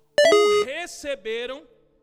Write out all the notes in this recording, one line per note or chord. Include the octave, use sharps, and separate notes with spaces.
D5
E5
G#4